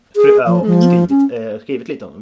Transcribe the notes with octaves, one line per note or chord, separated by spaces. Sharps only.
G#4
F3
F3
C#4